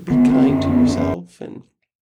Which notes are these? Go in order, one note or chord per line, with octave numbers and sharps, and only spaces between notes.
D3 B3
C4
F#2 C#4
B3
F#2 C#4